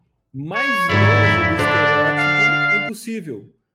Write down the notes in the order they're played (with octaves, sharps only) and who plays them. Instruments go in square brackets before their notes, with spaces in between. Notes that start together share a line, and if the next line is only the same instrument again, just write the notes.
[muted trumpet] C#5
[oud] D#2 G#2 D3 [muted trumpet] E4
[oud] F2
[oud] D3 C5 [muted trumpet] D4
[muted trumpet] F5